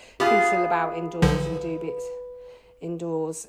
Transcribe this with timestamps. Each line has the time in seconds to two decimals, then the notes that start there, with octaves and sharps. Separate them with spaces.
0.20 B3 F4 G4 G#4
1.22 B1 D3 F3 B4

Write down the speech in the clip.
pootle about indoors and do bits indoors.